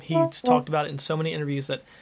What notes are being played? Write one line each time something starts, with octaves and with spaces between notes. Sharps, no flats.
E4
B3